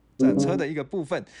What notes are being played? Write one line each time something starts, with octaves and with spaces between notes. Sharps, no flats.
C3
G2
C#3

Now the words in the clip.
在车的一个部分，